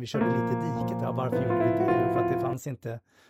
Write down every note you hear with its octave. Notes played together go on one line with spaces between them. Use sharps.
A3
A#2 F3 A#3
A#2 F3
A2 F3 B3
F4
E4
F#4
A2 F3 F4
F4